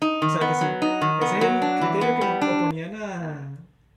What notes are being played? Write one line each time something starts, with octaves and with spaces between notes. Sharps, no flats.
D#4
D#3
B3
F#3
D#4
D#3
B3
F#3
D4
E3
B3
G3
D4